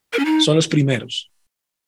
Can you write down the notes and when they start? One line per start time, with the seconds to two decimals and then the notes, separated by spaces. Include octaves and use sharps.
0.13 A#4
0.19 C#4
0.25 D#4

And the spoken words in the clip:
Son los primeros.